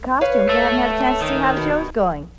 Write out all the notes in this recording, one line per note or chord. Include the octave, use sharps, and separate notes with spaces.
B4 C#5 F5
A3
D#3
B2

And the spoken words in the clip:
costumes, I haven't had a chance to see how the show's going.